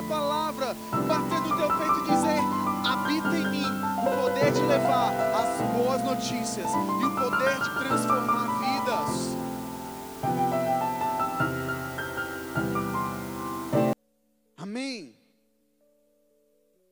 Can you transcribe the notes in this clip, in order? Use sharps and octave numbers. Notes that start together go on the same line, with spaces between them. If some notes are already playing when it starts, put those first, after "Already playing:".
Already playing: F2 D3 A3 D4 B5
C2 C3 F3 B3 D4 E6
B5
C6
D6
E6
D6
G2 E3 B3 D4 G5
A5
B5
C6
D6
F6
G6
G2 D3 G3 C4 F6
G6
E6
A5
F5
C5
B4
B4
C2 C3 E3 B3 A4
B4
E5
F5
G5
E5
F5
C2 B2 A3 C4
A5
A2 G3 D4 B5
C6
D6
E6
F6
G6
F6
F6
B2 A3 D4 E6
D6
D6
B5
G5
B5
A5
D2 C3 F3 C4
C3 F3 B3 G5
G5
E5
G5
A5
A5
E6
E2 C3 E3 F6
F6
G6
F6
E2 C3 G3 B3 F6
D6
C6
C3 E3 A3 C4 D5